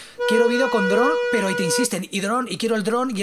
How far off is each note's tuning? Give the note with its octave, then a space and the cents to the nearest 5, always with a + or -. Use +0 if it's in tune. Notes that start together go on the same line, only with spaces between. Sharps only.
B4 -30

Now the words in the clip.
quiero vídeo con dron, pero y te insisten, y dron, y quiero el dron, y